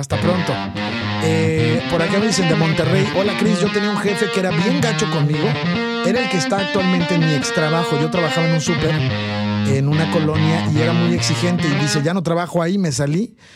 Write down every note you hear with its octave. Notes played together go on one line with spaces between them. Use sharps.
G#2
G#2
G2
G#2
A#2
G#2
A#2
C3
G3
G#3
A#3
C4
C4
G#3
G3
F3
C3
D3
D3
C3
A#2
F3
G#3
A#3
G#3
G3
F3
D#3
D#3
D3
D3
F3
A#3
C4
D4
C4
D4
C4
A#3
A#3
C4
A#3
D#3
D#3
C3
G#2
G2
G#2
A#2
A#2
F3
G3
G#3